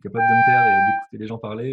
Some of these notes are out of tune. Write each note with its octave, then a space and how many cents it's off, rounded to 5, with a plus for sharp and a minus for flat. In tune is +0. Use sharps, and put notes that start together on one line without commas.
G5 +10